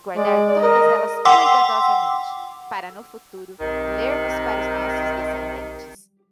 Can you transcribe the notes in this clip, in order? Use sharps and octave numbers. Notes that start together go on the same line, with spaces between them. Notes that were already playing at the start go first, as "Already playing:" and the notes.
G#3 D5
A#4 D#5
F#5 G5 C6 D6 E6
B1 C3 D#3